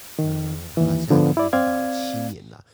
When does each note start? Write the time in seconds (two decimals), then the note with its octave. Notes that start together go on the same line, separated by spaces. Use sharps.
0.19 D#3
0.77 D#2 E3
1.10 G#2 D3 F3 B3
1.37 E4 D5
1.53 C4 D5 F5 G#6